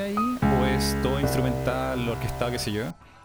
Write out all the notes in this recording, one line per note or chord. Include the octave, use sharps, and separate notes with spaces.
D#6
C#2
C2